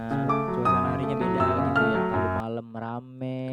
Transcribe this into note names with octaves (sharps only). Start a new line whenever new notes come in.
C#3
A3 D6
F#3
F#2 D#6
C#3
A3
F#3
F#2 E6
C#3
A3 F6
F#3
F#2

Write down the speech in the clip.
Su- Suasana harinya beda Iya, gitu ya. Kalau malam rame.